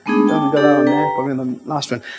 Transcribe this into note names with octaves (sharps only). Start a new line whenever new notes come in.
G#3 A3 B3 D4 D#4 G#4
G5 A5 D6
D4 G4 A4 D5
B4 G5 A#5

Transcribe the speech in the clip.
Don't we got that on there? Probably on the last one.